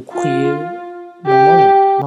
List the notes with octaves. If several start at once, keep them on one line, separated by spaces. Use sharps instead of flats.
F4
G4